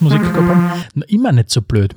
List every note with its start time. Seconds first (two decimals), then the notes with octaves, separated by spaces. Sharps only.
0.10 G#3
0.22 F3
0.34 F3
0.46 F3